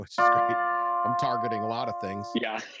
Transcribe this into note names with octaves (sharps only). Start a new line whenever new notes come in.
F4 D5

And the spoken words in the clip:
which is great i'm targeting a lot of things yeah,